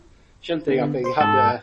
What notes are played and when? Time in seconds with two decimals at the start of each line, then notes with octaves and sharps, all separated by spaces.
0.68 D3 B3
1.04 C5 C6
1.21 G#2 A4